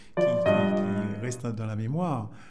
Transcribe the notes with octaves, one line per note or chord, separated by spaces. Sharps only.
F3 D5
G2 D#5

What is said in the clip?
qui, restent dans la mémoire.